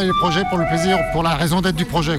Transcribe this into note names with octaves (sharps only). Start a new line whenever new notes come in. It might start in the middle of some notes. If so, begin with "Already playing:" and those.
D6
G5
F#5
E5
F#5
E5
F#5
E5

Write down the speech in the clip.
les projets pour le plaisir, pour la raison d'être du projet.